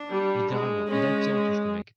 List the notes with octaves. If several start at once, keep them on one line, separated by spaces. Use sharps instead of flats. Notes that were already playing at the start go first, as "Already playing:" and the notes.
Already playing: D4
G3
G#3
G#3 C#4